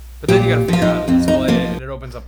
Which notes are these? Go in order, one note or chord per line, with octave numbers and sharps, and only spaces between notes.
A#2 G4
F3 F4
D#4
F2 C4
D#4
F3 A#3